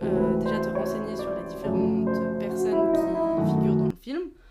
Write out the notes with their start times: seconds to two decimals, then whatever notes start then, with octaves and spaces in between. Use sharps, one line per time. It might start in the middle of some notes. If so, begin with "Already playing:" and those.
Already playing: C#2 C3 E3 A3 C4 F#4
0.17 B4
0.45 C5
0.75 C#5
1.19 D5
1.62 F#2 C#3 F3 A3 C#5
2.07 C5
2.49 F#4
2.72 E4
2.93 D#4
3.15 E4
3.37 F#2 D#3 F#3 A3 F#4